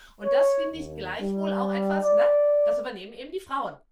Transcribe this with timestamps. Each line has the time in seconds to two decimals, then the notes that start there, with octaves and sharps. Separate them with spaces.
0.24 C#5
0.74 D#2
1.20 G3
2.02 D5